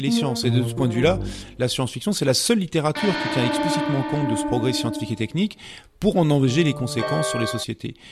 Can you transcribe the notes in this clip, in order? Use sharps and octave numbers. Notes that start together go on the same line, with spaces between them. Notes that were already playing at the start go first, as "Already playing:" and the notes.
A#3
A#2
F3
G1
D4 D#4
D3
G4 A4 C5 D#5 C#6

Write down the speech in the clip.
les sciences. Et de ce point de vue-là, la science-fiction, c'est la seule littérature qui tient explicitement compte de ce progrès scientifique et technique pour en envisager les conséquences sur les sociétés.